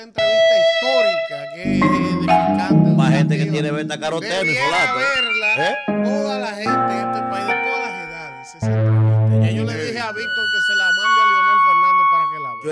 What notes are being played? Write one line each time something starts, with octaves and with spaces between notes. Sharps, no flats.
E5
G1
E3 D#4
F2
E5 F#5 G#5
G2
D#3 E3 F#3 A3 D#4
C#7
B5
C7
E6
F6
F7
D7
D#7
G#5
G#3
A#2 C4 G5 E6 A6
A#4 F#5 G5 A6 D7
A2
F#6
C#6